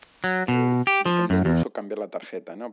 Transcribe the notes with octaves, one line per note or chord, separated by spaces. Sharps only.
F#3
B2
G4
F3
F#2
E2